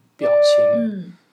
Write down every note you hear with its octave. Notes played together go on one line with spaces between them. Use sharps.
D5